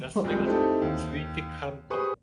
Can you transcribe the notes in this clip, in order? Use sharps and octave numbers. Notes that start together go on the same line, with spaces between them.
A#1 F2 G3 G#3 G5 G6
A3 C4 D#4 E4 G4 A4
D#2
G4 G#4 B4 C5 C#6 D#6